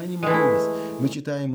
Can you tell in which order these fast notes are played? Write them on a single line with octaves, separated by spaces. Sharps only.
G#3 E3 A3 E4